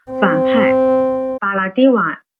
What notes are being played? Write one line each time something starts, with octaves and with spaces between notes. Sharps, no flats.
C4